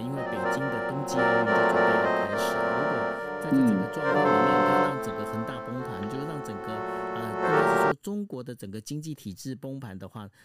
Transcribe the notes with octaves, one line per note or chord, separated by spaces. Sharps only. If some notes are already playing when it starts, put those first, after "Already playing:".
Already playing: A#2 F#3 C4
D#5
D5
C5
A#4 D5
A#2 F#3 C4 A#4 D5
A#4 D5
A#2 F#3 A3 C4 A#4 D5
A#4 D5
C5 D#5
A#2 F#3 A3 C4 A#4 D5
G2 D3 F#3
G2 D3 F#3 C5
D5
A4 C5
A2 A3 C4
A2 A3 C4 F#4 A4
A#2 F#3 A3
C5
A#2 F#3 A3 G4 A#4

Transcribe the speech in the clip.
因为北京的冬季奥运就准备要开始哦。如果在这整个状况里面，它让整个恒大崩盘，就是让整个呃，应该是说中国的整个经济体制崩盘的话，